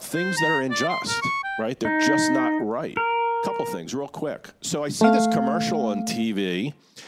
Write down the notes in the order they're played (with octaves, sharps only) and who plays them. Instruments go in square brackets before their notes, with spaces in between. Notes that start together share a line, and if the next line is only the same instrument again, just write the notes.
[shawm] C5
A#5
D5
C6
A#4
C#6
G5
[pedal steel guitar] D#4
A#4
[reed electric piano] A3 F5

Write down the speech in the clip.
things that are unjust, right? They're just not right couple things real quick. So I see this commercial on TV